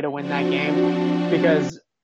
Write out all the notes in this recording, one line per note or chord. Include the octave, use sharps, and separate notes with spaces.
F3 C4 D4 F#4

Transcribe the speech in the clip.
to win that game? Because